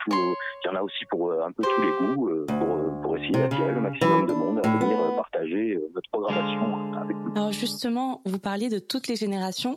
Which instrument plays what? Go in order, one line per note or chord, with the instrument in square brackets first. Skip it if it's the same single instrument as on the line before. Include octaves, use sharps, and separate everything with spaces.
[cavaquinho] C#5 C6
[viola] G4 [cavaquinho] C5
[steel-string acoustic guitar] D2
C3
C#3
E3
D4
A2
B3
[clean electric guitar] D3 G#3 C5 F5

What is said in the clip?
Tout, il y en a aussi pour euh, un peu tous les goûts, euh, pour pour essayer d'attirer le maximum de monde à venir partager notre programmation avec nous. Alors justement, vous parliez de toutes les générations.